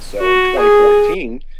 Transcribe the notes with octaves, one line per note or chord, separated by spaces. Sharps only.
F#4
G#4